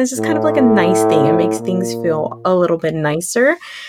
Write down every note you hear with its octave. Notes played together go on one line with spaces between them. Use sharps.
A2
A#2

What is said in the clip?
It's just kind of like a nice thing. It makes things feel a little bit nicer.